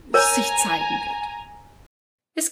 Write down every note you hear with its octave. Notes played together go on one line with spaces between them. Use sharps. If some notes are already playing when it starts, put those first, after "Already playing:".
A#4 C#5 G#5 A#5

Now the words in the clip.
sich zeigen wird. Es